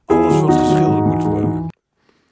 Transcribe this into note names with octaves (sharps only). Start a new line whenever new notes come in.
E2 E4 G#4
D#3 F#3
E2 D#4 F#4
D#3 F#3
G#2
E3
G#2
E3